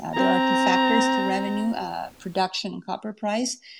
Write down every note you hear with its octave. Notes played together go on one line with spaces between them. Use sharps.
C4 A#5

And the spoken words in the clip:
Uh, there are two factors to revenue, uh, production and copper price.